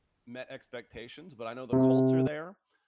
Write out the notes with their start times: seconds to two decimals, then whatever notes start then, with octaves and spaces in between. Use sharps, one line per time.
1.73 C3